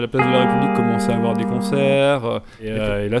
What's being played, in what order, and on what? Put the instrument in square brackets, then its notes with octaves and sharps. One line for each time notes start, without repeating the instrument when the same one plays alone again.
[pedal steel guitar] G3 A#3 G#4